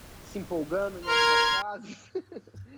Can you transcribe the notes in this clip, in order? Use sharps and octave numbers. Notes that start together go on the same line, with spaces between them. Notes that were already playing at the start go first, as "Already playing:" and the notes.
A#4 C6 F6 G#6